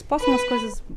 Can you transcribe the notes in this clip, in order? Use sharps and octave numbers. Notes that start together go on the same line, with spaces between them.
B4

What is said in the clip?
postam umas coisas